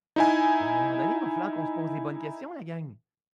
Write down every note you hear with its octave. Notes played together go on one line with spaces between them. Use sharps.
D#4 E4 G#5